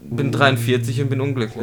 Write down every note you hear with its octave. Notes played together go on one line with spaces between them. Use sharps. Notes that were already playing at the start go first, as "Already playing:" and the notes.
A#2